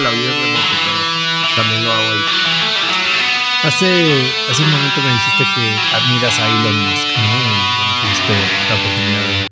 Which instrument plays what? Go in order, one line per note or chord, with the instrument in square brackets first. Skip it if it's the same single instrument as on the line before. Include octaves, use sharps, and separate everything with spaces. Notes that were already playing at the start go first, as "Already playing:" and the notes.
Already playing: [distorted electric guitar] D3
E3
F#3
E3
E3
G3
F#3
E3
A3
G3
E3
F#3
G3
A3
B3
A3
G3
F#3
G3
F#3
E3
D3
B2
G2
F#2
G2
F#2
G2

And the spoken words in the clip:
la vida es remoto, pero también lo hago ahí. Hace, hace un momento me dijiste que admiras a Elon Musk, ¿no? Y bueno, tuviste la oportunidad de